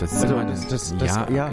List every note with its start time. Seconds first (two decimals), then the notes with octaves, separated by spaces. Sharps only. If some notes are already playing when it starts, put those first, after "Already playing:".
0.11 B3
0.15 D4
0.19 A3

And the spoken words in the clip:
Das ist also meine, das, das, das, ja, ja.